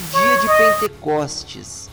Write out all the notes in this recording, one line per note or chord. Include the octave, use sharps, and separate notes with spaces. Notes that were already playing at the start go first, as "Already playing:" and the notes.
C#5
D#5